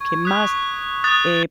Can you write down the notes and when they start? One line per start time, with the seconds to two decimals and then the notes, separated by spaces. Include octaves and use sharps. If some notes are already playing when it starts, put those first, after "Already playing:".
Already playing: C#6 G#6
0.25 D#6 F#6 B6
1.04 D#6 F#6 A6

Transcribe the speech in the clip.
que más eh,